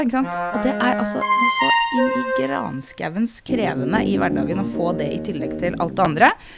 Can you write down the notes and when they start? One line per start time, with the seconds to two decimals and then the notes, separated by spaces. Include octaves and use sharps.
0.21 F3
0.53 G#3
1.21 C6
1.60 A#5
1.98 C5
3.48 B1
3.62 C3
3.77 B2
3.92 G1
4.13 F#2
4.29 D2
4.51 A#2
4.73 D#2
5.39 D#2
5.61 A1
5.80 C2
6.02 A#2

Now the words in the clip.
ikke sant? Og det er altså noe så inn i granskauens krevende i hverdagen å få det i tillegg til alt det andre.